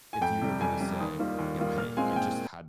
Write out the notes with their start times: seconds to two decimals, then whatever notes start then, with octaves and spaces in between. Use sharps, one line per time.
0.13 G#5
0.21 F2 G5
0.41 C3 G3
0.60 F2 G#5
0.81 C3 G3
1.00 D#2 D#6
1.19 D#3 G3 A#3 F4
1.39 D#2
1.58 D#3 G3 A#3 F4
1.78 A#2 F6
1.97 G#3 C4 F4 G#5
2.13 G#5
2.16 A#2 G5